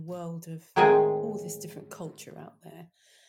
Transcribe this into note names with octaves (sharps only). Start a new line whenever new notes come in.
A2 D#3 G#3 C4 D#5 G#5